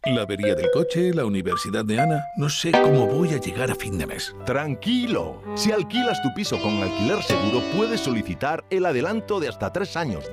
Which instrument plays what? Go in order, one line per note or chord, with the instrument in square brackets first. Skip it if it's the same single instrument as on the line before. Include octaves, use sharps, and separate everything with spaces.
[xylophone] E5
C5
B4
D6
F5
[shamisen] D#3 B3 D#4 [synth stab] G4
[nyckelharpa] G#3
F#5
[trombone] E4 [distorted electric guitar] F4
[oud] C#4 [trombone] E4 [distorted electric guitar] F#4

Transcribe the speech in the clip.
La avería del coche, la universidad de Ana. No sé cómo voy a llegar a fin de mes. Tranquilo. Si alquilas tu piso con alquiler seguro, puedes solicitar el adelanto de hasta tres años